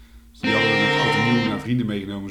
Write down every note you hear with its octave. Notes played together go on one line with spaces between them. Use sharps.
D3 C4 A#4